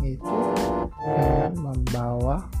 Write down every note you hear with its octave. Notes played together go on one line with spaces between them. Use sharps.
E2 A#2 E3 F#3 D4 F4
D2 A2 D3 D#3 A5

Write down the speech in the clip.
itu dengan membawa